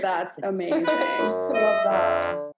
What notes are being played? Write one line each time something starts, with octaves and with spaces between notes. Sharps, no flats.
B4
F#2
D#5 E5
F2 D3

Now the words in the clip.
That's amazing. Love that.